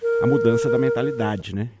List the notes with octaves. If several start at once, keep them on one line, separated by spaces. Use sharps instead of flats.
A#4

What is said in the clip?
a mudança da mentalidade, né?